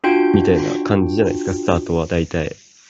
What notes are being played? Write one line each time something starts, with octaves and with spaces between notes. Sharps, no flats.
D4 F4 F#4 G5 G6 D7